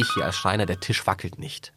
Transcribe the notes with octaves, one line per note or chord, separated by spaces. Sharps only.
F#6
D#6
C#6
G6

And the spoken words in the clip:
ich hier als Schreiner, der Tisch wackelt nicht.